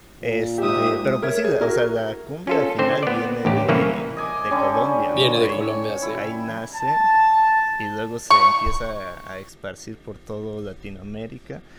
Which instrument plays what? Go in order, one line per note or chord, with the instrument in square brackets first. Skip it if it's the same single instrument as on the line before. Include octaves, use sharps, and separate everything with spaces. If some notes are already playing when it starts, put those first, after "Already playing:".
[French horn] A#2
[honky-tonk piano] G#2 G4 [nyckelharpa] E5 D#6
[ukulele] A#4 C#5 E5
G#4
E4 F#4 A#4
[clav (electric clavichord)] C#4 F4 A4
D3 C4 C5
B3 D5
A1 D2 G4
C2 E3 A#3 C#4 B4 C#5
[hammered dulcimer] D#5 G#5 D6
D3 G3 C#4
C#5
E4
[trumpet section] A5
[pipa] C#6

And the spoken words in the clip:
Este, pero pues sí, o sea, la cumbia al final viene de, de Colombia, ¿no? Viene de Colombia, sí. Ahí nace y luego se empieza a, esparcir por todo Latinoamérica